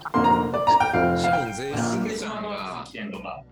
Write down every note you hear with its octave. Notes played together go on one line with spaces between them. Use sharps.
F1 F2 D3 A#3 C6
A#5
D5
A#5
G5
F1 F2 F3 C4 F5
F5
G5
A#1 A#2 A#3